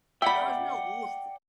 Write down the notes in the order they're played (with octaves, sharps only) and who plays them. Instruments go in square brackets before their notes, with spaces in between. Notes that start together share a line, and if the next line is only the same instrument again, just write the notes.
[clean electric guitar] D5 F#5 G5 [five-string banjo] E5 B5